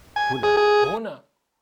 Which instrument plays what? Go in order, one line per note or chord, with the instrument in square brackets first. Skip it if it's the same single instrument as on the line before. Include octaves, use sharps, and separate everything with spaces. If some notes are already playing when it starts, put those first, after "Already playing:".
[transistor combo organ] G#5
G#4
G#4